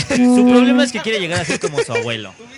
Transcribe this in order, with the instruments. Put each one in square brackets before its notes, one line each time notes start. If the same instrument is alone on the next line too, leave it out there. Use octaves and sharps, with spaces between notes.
[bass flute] B3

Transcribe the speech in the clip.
Su Este, problema es que quiere llegar a ser como su abuelo.